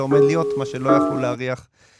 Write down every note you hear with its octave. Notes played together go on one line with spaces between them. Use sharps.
C#4 G#4 C#6
D4 F#4 A#4 C5 E5 D6